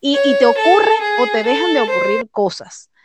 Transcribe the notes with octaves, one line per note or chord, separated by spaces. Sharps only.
C#5
A4
G#4
A4
C5